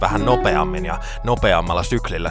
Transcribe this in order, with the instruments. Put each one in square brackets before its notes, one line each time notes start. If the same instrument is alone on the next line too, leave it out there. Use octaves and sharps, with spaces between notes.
[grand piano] D#3
C#4
F#4
F#4
F#3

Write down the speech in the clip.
vähän nopeammin ja nopeammalla syklillä.